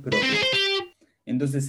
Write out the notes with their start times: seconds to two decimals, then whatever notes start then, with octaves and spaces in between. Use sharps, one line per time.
0.12 B4
0.23 C4
0.33 G#4
0.43 C5
0.53 G4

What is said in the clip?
propia. Entonces,